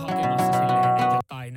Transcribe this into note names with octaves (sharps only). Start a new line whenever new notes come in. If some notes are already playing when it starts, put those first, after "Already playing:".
Already playing: C#4
F#3 E4
B2
F#3 E4
B2
B3 F#4
B2
B3 F#4